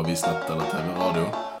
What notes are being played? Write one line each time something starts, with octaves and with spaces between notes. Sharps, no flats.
C#4
F#4 A#4 F5
C#4
F#4 A#4 F5
D#3
A3 C#4
D#3
A3 C#4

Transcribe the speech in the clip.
Avisnett eller TV-radio.